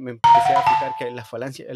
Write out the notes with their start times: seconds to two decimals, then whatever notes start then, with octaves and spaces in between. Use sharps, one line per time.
0.24 A#5
0.35 F5
0.45 F#5
0.56 B5
0.67 A5